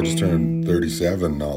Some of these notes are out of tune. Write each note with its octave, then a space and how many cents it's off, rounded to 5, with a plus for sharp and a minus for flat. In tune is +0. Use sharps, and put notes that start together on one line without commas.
E3 +0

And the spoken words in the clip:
just turned 37 not